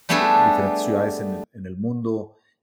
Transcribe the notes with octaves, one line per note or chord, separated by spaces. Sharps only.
G3 A3 B3 D4 G#4 A4